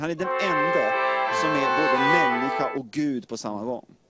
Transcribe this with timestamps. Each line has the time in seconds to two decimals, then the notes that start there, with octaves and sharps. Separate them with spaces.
0.20 C4 F#4 A4 C5
0.55 C4 G4
0.89 G3 C4 E4 G4
1.23 A3 E4 G4 A4 C5
1.59 C4 F#4
1.93 B3 F#4 G4 B4
2.28 B3 E4 G4 A4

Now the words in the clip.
Han är den enda som är både människa och Gud på samma gång.